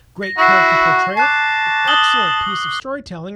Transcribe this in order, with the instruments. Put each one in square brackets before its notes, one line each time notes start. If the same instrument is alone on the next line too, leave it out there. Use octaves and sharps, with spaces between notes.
[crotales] A#6
[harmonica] E4 F#4 F#5 [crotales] C#6 A#6 C7
[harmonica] A5 [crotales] D6 F#6 C7
[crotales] D#6 F#7 G7